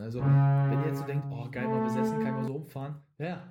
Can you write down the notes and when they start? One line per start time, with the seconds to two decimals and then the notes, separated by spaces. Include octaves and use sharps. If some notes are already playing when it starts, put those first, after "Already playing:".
0.20 C#3
1.59 A3